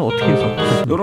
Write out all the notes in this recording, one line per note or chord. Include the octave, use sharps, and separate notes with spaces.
A#4
G#2 G4 A4
G4 A4
D#3 G3 F#4 G#4
G#4